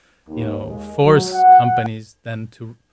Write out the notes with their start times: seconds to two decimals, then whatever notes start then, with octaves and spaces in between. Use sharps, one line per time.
0.28 D#2
0.67 G#3
1.03 F#3
1.33 F#5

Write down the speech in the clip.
you know force companies then to